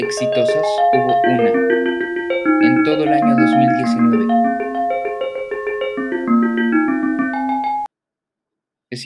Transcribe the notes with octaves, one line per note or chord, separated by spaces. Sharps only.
G#4
D#5
D#5
G#4
G#5
F5
G#4
F5
F4
A#4
C4
F4
F4
F4
F4
C5
D#4
D#4
D#4
C5
F5
A#3
D#4
F5
D#4
A#3
A#3
G#4
F5
C4
G#4
F5
C5
G#4
C5
C5
G#4
G#4
C5
C4
F4
A#3
F4
F4
D#4
C4
C4
C4
G#5
G#5
G#5